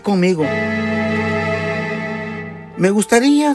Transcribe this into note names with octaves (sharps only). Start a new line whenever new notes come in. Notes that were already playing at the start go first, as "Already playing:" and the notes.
G2 E3 A3 G#4 A4 E5